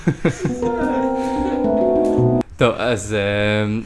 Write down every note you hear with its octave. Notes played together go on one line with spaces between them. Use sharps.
B3
A#4
C4
D4
B4
A3
F#4
D#4
B2